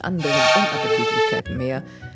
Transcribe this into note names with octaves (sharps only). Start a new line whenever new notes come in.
D#5 G5 A5 C#6 D#6 F6
A4